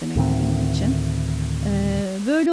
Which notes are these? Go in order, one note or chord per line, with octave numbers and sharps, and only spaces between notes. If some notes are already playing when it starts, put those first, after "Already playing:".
D2 A2 D#3 C4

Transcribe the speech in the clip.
demekti benim için. E, böyle